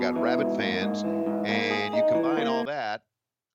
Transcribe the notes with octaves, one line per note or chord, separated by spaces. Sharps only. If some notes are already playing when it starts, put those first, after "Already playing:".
Already playing: B2
E3
G#2
A#3
G#2
E3
G#2
A#3
G#4
D#4
E3
A#3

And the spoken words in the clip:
got rabid fans. And you combine all that,